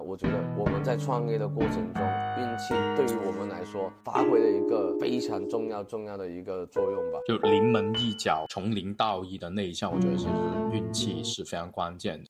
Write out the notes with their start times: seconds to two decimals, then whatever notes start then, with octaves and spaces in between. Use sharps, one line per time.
0.24 B2 E3 B3
0.66 D3 G3 B3 C#4
1.60 A#1 B2 A3 D4
1.95 G#1 F#5
2.71 G#2 A#4 F7
4.15 D4 D#4 F4 G4 G#4
6.76 B4
7.43 A4
7.94 F#7
9.91 B2 F#3 C#4 F4
10.21 F2 A3
10.67 A2
10.98 A#3 F#4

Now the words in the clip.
我觉得我们在创业的过程中，运气对于我们来说发挥了一个非常重要、重要的一个作用吧。就临门一脚，从零到一的那一下，我觉得其实运气是非常关键的。